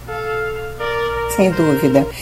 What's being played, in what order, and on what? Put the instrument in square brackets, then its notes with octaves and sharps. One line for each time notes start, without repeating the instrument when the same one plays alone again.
[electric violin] A4 [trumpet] F5
[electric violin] A#4 [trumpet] D5
[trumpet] A#4
[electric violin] A#4 [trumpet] C5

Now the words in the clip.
Sem dúvida.